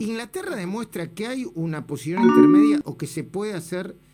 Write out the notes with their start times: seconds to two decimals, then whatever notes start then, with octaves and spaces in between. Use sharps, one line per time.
2.17 A#3
2.23 F#4
2.29 D4